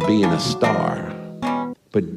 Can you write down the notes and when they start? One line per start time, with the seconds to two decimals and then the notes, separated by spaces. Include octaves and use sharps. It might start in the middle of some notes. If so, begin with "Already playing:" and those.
0.01 B4 E5
0.23 C#3 A3 D4 D#4
0.46 F#4
0.64 E3 G#3 C4 D4 A#4 D#5
1.42 G3 G#3 B3 C#4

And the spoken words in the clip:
being a star, but